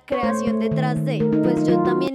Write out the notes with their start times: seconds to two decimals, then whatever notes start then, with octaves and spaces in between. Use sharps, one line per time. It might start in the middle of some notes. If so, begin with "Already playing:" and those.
0.12 C#5
0.23 A3 C5
0.47 A3
0.71 D#3
0.96 D#3
1.20 A3 A#4
1.33 D#4
1.44 F#3 F4
1.57 D#4
1.68 F#3 F4
1.85 F#4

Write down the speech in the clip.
creación detrás de, pues yo también